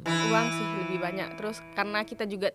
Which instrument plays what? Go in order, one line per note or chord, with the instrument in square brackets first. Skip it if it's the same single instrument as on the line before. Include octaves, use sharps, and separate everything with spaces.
[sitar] E3 E4